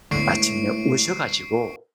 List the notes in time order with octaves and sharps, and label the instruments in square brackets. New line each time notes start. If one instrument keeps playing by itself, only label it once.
[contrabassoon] A2 [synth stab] D3 [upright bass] G#3 B3 [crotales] C#6 C7 D7